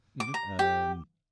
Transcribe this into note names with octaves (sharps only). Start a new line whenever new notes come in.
D6
A#5
G4